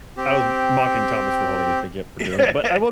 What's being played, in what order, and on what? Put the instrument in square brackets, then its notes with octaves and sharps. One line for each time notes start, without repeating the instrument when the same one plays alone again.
[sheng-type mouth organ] C4 G4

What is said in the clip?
I was mocking Thomas for holding his pinky up for doing it, but I will